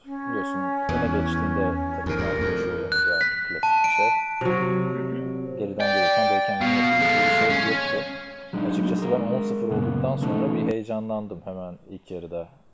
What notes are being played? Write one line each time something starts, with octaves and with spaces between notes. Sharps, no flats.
C#4
E2 E3
D#2 B2 A#4
D2 G2
F2
F#6
B6
A5
D7
C3 F#3
D5 G5
B2 F5
G#3 A3
C#4
F#3 G#3 D4 D#4
G#3 A#4
F#2 A#2 C#3 B3
B2 E3 A3 C#4 D#4 A4